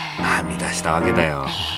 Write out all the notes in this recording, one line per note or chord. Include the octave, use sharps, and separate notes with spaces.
F1 F2 C3
A#2 F#3 A#3 C#4 F4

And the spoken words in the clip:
涙したわけだよ、